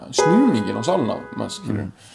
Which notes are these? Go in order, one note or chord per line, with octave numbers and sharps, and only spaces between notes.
G#4 B4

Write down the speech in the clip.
snúningin á sálina, maður, skilur,